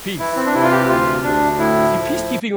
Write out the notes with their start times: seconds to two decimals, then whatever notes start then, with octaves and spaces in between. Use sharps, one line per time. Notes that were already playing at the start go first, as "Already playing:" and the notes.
0.19 E3 E4
0.36 C4
0.46 D4
0.54 C3 E4
0.63 F4
0.72 G4
0.89 D2 F4
1.24 D2 D4
1.58 A2 E4
1.93 F3